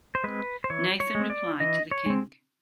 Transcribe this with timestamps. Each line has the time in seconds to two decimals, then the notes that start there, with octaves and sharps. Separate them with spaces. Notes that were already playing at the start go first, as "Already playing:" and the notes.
0.15 C5
0.24 G#3 C4 B4
0.64 C5
0.70 E3 C#5
1.00 C#5
1.15 G#3
1.20 C4
1.30 D5
1.60 E3 D#5
1.91 C#5
2.06 G#3 C4